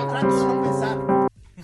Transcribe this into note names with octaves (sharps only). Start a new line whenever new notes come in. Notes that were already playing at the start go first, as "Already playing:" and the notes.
Already playing: C#3
G3 C4
C#3
G3 C4